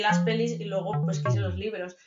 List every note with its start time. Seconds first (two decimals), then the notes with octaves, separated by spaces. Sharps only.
0.09 F3
0.26 E3
0.93 D3
1.03 E3
1.14 D3
1.25 B2
1.34 A2
1.43 G2
1.51 F2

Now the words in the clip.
las pelis y luego pues quise los libros.